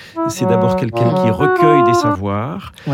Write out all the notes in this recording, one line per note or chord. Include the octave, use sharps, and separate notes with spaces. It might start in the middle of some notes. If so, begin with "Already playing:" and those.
E4
F#3
A#2
F#3
F#4
F4
D4